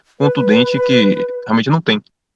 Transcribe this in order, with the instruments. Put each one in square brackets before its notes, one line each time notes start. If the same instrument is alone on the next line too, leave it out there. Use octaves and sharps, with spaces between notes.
[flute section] B4